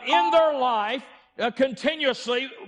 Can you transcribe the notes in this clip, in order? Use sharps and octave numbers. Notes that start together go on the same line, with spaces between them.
A5 D6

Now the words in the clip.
in their life uh, continuously